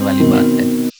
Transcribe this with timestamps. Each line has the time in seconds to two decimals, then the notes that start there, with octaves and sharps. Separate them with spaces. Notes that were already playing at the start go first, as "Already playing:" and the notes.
Already playing: C4
0.20 B2 D#3